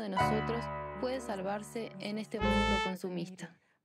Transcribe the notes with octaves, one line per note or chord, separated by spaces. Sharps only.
D2 F#5 B5
A1 G#3 A4 C5